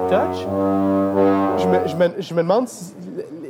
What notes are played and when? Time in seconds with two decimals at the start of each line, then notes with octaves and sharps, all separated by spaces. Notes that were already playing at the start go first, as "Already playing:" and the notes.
Already playing: F#2
0.43 G2
1.13 G2
1.48 F#2